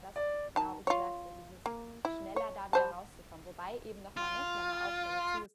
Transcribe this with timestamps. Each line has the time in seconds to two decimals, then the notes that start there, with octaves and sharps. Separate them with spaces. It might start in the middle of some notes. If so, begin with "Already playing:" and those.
0.16 D5
0.56 D#3 A5
0.87 F4 C#5
1.66 A#3
2.05 E4
2.36 C#5
2.73 G3 C5 A5
4.17 F4